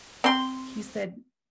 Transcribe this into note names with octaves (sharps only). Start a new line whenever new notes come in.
C4 C6